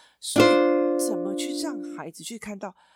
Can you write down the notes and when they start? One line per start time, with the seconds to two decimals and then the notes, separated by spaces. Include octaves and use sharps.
0.36 D4 F4 C5